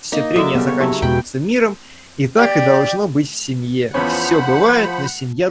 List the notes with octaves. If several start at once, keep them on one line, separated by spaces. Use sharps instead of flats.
A#3 D#4
F#3 F#4 A4 D5 E5
C#3 G3 B3
C#5
F#3 E4 G4 C#5 A5
E2 B2 G#3 G5 B5
G4 D5
E2 F3 B3 C#4 C5 F#5 B5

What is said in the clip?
Все трения заканчиваются миром. И так и должно быть в семье. Все бывает, но семья